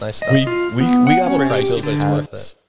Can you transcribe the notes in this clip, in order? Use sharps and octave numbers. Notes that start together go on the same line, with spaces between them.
D#5
F4
B3
F#5
C#4
G4
D3